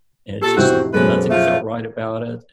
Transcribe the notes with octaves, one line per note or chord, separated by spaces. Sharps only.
A#2 G4 A4
F1 E2 A2 C4 F#4
F#2 B2 G#3 C#4 G#4 A4 B4 C5
F3 A3 F4